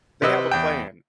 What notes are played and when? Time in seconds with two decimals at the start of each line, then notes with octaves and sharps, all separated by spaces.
0.22 C3 B4 D#5 E6
0.51 E2 G5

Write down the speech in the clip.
They have a plan.